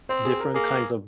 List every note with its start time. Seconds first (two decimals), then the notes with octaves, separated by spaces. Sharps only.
0.09 C4 C5
0.25 G#4
0.40 A#4
0.54 A#3 G#4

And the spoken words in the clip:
different kinds of